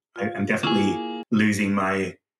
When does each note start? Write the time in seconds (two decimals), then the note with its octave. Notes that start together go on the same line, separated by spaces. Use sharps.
0.16 F4 F5
0.63 A#3 E4 F4 G#4 C#6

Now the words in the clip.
I I'm definitely losing my